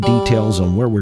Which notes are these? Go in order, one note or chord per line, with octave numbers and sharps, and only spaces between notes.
G3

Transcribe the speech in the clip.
details on where we're